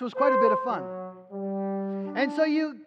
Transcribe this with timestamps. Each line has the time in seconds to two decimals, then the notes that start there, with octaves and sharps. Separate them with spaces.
0.15 C5
0.69 F#3
1.32 G3
2.05 D4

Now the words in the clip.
was quite a bit of fun. And so you